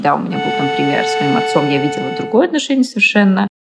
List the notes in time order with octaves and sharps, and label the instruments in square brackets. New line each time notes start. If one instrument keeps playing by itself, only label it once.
[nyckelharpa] A4 F#5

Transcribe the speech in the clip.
Да, у меня был там пример с моим отцом, я видела другое отношение совершенно,